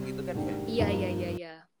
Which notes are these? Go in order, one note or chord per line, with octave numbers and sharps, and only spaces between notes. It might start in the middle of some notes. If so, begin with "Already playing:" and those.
Already playing: C3 G3 C4
G#2 D#3 A#3 D4 G4
G2 F3 A#3 D#4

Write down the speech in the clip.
gitu kan ya? Iya iya iya iya.